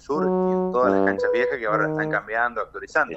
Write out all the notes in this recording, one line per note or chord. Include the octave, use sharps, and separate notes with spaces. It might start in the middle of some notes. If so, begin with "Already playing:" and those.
F#3
G2
B4
D#3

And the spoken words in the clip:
sur tienen todas las canchas viejas que ahora las están cambiando, actualizando.